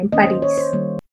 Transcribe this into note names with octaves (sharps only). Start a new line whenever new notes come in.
D#3 A#3 C#4 D#5
C5
C#5
C5
D#3 G3 A#3